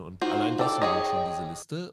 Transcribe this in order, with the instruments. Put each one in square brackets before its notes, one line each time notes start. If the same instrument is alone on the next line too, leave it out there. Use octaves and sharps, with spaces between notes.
[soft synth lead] D#4 [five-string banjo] F4 F#4 C5
[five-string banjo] A4 D5 [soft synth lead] G5
[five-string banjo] G#4 C#5 D#5